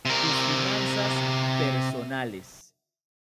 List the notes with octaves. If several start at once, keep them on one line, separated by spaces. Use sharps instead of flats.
C3 A#4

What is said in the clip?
tus finanzas personales?